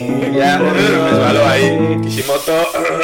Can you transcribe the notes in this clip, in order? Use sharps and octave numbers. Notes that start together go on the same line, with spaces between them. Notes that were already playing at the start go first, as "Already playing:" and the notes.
Already playing: B2
C#3 B3
C#3
C#4
F#3
F#3 B4
C#3
C#3
A2 C#5
D5
A2
D5
E3 C#5
E3 D4
A2
A2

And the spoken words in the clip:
Ya resbaló ahí. sí. Kishimoto.